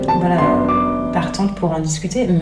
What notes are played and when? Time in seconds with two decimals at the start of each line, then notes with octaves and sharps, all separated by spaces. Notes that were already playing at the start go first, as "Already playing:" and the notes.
Already playing: B2 G3 C4
0.08 A5
0.38 F#2 F#3 B3 D4 C6
0.69 D6